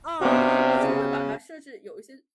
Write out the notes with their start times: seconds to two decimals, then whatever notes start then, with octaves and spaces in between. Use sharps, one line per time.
0.21 C3 B3 C#4 D4 F#4 F5
0.79 C#3